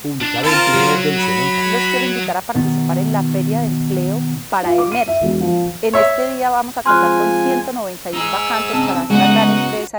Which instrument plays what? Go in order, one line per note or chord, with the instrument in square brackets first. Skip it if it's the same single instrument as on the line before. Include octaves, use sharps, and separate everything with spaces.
[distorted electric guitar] D4
[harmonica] C4 F4 A#4 [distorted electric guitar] G5 A5
[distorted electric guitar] F#3
[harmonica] B5
[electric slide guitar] B2 D#3
[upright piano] F4
D6
D#7
E5
E1
F3
[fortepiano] C#5 E5
[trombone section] F3 G#3 C4 [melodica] G#5 [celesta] C6 F6 F#6
[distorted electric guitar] D#4 G#4 [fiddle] E6
[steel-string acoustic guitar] C#3 [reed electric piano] C4 A5
[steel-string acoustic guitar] C#3 B3 [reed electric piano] G#3 [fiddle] D#4 F#5 [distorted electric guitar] F#4